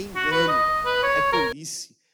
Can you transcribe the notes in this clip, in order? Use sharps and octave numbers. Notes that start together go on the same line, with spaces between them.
F#4
B4
D#5
B4
C#5
A#4